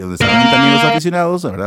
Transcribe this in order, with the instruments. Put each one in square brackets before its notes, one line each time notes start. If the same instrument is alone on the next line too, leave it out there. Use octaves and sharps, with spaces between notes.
[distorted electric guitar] A#4 F5